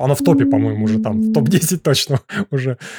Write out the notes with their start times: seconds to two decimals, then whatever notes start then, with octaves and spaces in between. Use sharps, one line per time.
0.20 C#4
0.77 A3
1.06 A3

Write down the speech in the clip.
Оно в топе, по-моему, уже там, в топ-10 точно уже